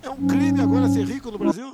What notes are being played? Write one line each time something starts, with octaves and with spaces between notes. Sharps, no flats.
G#2 F#3 C#4
G#3 C#4 E4